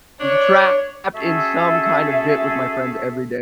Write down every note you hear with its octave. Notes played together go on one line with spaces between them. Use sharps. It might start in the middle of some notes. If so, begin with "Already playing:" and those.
D4 C#5
A3 C#4 F#4 G#4 A4 E5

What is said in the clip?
trapped in some kind of bit with my friends every day.